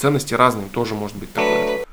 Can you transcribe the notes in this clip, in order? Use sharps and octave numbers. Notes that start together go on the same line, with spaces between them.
F#3 A3 D4 B4